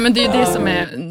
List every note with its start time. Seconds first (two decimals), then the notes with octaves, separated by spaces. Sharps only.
0.19 C#5
0.24 F#2 C5
0.36 A4
0.41 D#3
0.47 F4
0.60 F#2 D#4